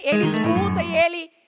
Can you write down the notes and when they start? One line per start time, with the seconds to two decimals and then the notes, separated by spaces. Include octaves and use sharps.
0.12 G#3
0.23 D#3
0.34 A3
0.44 A2
0.55 F#2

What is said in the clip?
Ele escuta e ele